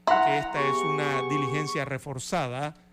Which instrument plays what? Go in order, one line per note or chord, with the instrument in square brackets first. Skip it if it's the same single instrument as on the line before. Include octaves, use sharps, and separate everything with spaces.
[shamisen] E4 [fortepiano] F#5 C6 [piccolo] A#5
[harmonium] B3 G4 G#4 [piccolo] C#6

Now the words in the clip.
que esta es una diligencia reforzada